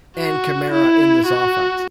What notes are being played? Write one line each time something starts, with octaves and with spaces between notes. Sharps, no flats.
F#4
E4
F#4